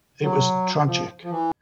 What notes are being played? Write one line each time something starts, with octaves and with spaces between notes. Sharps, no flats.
F#3
F3
F3
E3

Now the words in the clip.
it was tragic